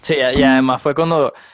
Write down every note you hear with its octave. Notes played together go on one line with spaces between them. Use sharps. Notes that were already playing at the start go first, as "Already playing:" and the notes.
C4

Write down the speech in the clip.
Sí, y además fue cuando